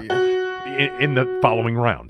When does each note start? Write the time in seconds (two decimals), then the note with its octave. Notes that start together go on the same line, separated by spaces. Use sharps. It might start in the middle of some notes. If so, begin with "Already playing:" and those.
0.10 F#4